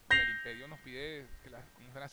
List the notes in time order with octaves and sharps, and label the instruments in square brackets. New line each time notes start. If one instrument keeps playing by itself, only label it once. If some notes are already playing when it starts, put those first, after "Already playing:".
[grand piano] G6 A#6 C7 F7